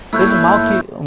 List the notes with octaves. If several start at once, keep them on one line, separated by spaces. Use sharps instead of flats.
G#2 A3 A#3 E4 C#5 E6 F#6 G6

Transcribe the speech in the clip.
Тези малки